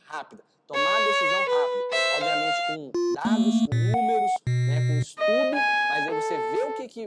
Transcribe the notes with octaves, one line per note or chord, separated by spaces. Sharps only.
C#5
B4
C5 E5
F5
F4
A3 A#3
A#2
F#5
B2
D#5
G#5
A4